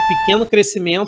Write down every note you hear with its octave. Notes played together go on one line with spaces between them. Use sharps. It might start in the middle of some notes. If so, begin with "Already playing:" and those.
Already playing: A5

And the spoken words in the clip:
pequeno crescimento.